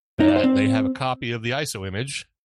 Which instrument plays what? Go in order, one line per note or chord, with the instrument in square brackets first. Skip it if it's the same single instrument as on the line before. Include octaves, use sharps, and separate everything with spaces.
[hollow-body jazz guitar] D#4
D5
C5
C4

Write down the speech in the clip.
that they have a copy of the ISO image,